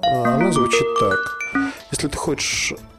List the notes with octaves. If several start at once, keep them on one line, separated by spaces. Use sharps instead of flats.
F5
A#3
F4
D6
A#4
D6
F#6
D7
C#4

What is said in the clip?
Она звучит так. Если ты хочешь